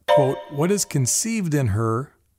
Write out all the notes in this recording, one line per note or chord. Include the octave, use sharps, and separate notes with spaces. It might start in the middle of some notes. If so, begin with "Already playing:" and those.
C5 D5 F5 A#5 B5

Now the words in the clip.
quote, what is conceived in her